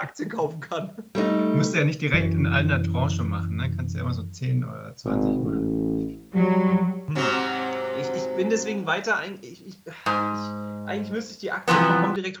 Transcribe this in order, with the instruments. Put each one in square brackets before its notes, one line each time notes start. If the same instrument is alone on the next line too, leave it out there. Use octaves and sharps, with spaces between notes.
[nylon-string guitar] G3 A3 C4 D#4
[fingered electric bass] F#2 E3
[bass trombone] G#1
A1
[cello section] F#3 [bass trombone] G3
[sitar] G#2 C3 F#3
[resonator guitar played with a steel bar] G#2
C3 E3 F3 B3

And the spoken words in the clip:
Aktien kaufen kann. Musst du ja nicht direkt in einer Tranche machen, ne? Kannst ja immer so 10 oder 20 mal. Hm. Ich, ich bin deswegen weiter, ich, ich, ich, eigentlich müsste ich die Aktien von Comdirect